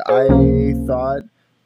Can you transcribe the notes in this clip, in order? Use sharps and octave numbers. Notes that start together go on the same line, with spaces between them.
G#4 C5
C#2 C3 F3 A#3 C#4